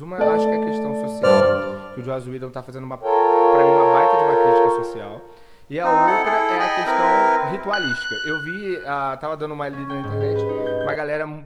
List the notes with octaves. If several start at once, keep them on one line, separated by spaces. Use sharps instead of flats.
A3 A4 D5
G2 C5 D5 F6
F4 A4 A#4 C#5 G5
C4 D#4
E4 A4 F#5
E4 G#4 A4
D#5 G5 G#5 B5
C4 E4 A#4 B4
F#6
C#4
G5
G#2
G4
B4
D#4
G6
G6